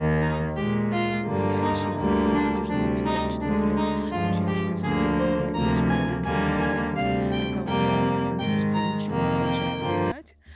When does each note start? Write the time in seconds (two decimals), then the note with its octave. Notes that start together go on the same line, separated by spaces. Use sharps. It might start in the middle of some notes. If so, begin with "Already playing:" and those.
Already playing: D#2 D#3 A#3
0.21 D#4
0.56 A#2 G#3 G4
0.91 F4
1.27 G2 D3 G3 A#3
1.63 D#4
1.98 D2 D3 G3 A#3
2.34 D4
2.69 D2 C3 G3 D4
3.05 D#4
3.41 D2 D3 G#3 D4
3.77 D#4
4.11 G2 F3 G#3 F4
4.47 G4
4.83 D2 D3 F3 A#3 G#4
5.18 C5
5.54 D2 C3 F3 A#3 A#5
5.90 G#5
6.25 D#2 D3 G3 A#3 G#5
6.60 G#5
6.96 D2 C3 G3 F5
7.31 G5
7.67 F2 C3 G3 A#3 G5
8.39 G#2 D#3 G#3 G5
8.74 A#5
9.09 F2 C3 D#3 A#3
9.45 G5
9.80 G2 D3 F3 A#3